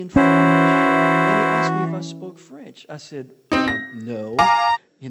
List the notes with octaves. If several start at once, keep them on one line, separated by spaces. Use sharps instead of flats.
E3 C#4 E4 F#4 C5
C4 D#4
A#6
F5 G#5 A#5 D6